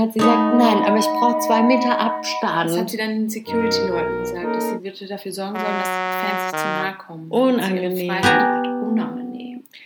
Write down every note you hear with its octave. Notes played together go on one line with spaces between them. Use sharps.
A3 D#4 C#5 D#5 F#5 B5
F#2 B2 D#4 A#4
B1 A#4
A#3 C#4 D#4 A4 A#4
F#3
D#3
B3 G4 G#5 A#5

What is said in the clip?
hat sie gesagt, nein, aber ich brauche zwei Meter Das hat Abstand. sie dann den Security-Leuten gesagt, dass sie bitte dafür sorgen sollen, dass die Fans sich zu nahe kommen. Unangenehm. Dass sie Freiheit hat. Unangenehm.